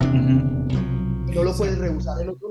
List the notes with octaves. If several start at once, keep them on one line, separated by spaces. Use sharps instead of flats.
D#1 E2 C3 D4
B1 F3 F#3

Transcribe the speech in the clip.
No lo puedes reusar en otro